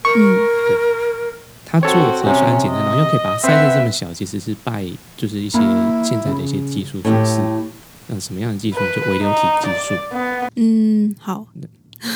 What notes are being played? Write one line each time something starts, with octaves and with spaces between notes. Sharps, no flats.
A#4 C#6
C4 F#4 A4 C#5
C3 C#4
D#5
C4 B4 E5 F#5
A#3 E4
C#3
A2 E4 G4
B4
D#4
D5
B3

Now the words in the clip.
嗯对他做核酸检测，然后又可以把它塞在这么小，其实是拜就是一些现在的一些技术所示。嗯、什么样的技术呢？就微流体技术。嗯，好，